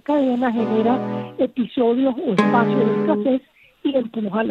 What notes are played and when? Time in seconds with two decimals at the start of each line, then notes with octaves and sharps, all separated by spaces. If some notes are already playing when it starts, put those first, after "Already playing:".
0.55 B2 G#3 B3 D4
2.38 D3 G3 G#3 B3 D4